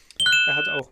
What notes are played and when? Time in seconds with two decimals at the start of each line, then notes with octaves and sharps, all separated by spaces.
0.20 G7
0.26 F#6
0.33 E7